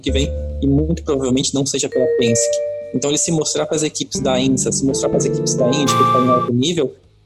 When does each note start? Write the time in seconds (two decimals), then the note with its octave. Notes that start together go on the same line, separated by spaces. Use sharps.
0.09 D2
1.92 A#4
2.27 D5
4.15 D2 G3
4.89 E3 A4
5.13 D3 F3 A#3
5.58 G4 G#4 C5
5.87 A#2 D6